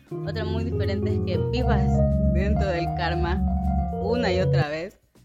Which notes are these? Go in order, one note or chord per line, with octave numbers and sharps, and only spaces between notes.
D#3 F4
F2
F2 F#4
F2
G#2 G#4
G#3
G#2 F#4
F3
B2 A#4
C#2
F#5
C#2 F5
C#2
F5
D#2 D#5
F#3
D#2
D#2
D#3 F5
D#3 F5
D#2 F#5
D#2
C#2
F#3
C#2 F5
F#5
C#2
F5
F3 F5
F2 A#4
B4
F3 C#5
F2
C#3 B4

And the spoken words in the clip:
Otra muy diferente es que vivas dentro del karma una y otra vez,